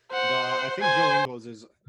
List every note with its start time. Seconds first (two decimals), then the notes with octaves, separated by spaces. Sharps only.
0.12 C5 F#5
0.81 C5 G#5